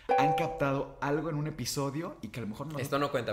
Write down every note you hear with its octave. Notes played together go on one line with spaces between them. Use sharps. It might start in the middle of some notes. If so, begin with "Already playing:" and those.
B4 C#5 G5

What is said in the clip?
han captado algo en un episodio y que a lo mejor no Esto no cuenta